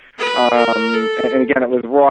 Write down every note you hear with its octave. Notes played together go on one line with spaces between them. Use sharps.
B4
A#4
A4